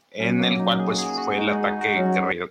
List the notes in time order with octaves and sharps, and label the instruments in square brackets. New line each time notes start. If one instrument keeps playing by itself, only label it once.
[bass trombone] F#3 [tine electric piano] C#4
[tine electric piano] A#3
D#4
G#4
F#4
G#4
F#4
[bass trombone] G#3 [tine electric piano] D#4
[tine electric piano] G#4
F#4
D#4
F#4
[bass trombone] F#3 [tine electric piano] C#4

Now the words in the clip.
en el cual pues fue el ataque que